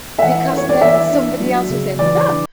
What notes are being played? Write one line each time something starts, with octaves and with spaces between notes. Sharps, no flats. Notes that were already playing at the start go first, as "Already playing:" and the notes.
E5
E3 F#5
C#4 C#5
D5
E3 E5
D4
F#3
C#3
E3 D5
D4